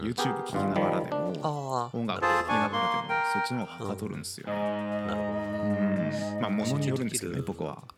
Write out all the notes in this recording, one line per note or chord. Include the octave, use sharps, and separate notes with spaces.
B3 G4 G#4 A#4
G#1 G2 F4
D#3 F3 G3
D4
F4 G#4 A4 C5 A5
D4 G#5 C#6
A#3 C6
A#4 G5
G#2 D#5